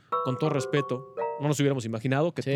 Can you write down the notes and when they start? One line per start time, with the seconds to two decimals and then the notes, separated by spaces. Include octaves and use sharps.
0.12 B4 E5 B5 C#6 E6
0.44 G4 F#5 D6
0.57 F#4 G4 C5
0.77 C#6
1.17 A#4 D5 E5 F5 A#5